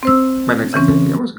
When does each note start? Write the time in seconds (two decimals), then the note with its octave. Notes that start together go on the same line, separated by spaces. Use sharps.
0.03 C4 C5 E6
0.73 C#3 E3 C4 C#4